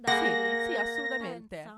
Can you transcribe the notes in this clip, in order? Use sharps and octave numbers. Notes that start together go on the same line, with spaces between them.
A#3 G#4 F#5 A#6